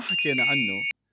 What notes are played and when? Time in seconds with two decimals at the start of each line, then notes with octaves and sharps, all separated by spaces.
0.09 F7
0.19 D#7
0.29 D7
0.38 C#7